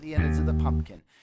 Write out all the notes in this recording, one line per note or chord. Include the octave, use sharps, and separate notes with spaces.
D#2